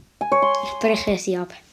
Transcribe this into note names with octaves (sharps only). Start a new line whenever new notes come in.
G#5
C#5
C6